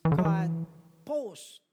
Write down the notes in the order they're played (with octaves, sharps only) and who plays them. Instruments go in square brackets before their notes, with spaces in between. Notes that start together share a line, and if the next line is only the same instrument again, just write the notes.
[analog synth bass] E3
D3
F#3
E3